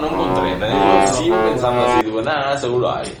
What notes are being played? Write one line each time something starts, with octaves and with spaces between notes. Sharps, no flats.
F#2
G2
A2
B2